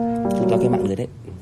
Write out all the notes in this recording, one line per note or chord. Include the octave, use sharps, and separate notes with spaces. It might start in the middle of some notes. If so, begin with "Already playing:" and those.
Already playing: A#3
G3
F#3